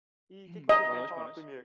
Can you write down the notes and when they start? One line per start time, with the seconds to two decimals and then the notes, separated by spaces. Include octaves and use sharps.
0.69 D#5